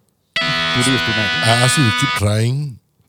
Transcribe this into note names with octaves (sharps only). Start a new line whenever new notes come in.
B3 E5